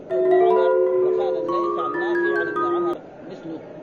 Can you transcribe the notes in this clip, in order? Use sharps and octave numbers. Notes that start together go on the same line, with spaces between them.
F#4 E5
F#4
F5
A4
B5
C5
F#4
F#4
A4
C5
F4
F4 C#6
G#4 D6
B4 D#6
F4 A6
F4
G#6
G#4
B4 G6
F4 D#6
F4